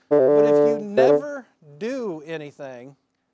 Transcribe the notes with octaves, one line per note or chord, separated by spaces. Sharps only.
D3
C3
D3
C3
D3